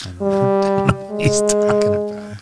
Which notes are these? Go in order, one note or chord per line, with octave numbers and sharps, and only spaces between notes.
G3
G#3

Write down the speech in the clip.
I don't, know, I don't know what he's talking about.